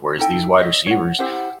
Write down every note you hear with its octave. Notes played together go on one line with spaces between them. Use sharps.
D#4 E4 A4 G5
C#5 D#5 E5
C#5 F#5
E4 G4 C5 F#5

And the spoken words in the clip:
Whereas these wide receivers,